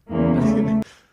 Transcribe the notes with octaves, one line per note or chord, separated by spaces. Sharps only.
E2 C#3 E3 A#3
A3